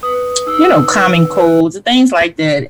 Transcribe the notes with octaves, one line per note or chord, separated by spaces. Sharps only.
B4 D#6
D#4 E6
B4
B4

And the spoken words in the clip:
you know, common colds and things like that.